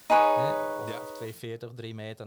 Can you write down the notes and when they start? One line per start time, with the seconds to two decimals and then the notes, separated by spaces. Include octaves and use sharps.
0.10 D#4 G#4 B4 C#5